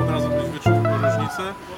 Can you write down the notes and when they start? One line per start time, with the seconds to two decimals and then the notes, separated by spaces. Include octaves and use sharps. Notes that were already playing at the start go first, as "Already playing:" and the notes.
Already playing: E2 B2 D5
0.66 A2 F3 F5
0.85 E5
1.03 E5